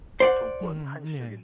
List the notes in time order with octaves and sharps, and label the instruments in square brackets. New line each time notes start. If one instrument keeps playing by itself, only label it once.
[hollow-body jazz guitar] C5 D5 F#5